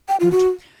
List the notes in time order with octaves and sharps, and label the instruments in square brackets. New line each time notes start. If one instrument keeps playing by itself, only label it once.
[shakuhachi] G5
F4
F#4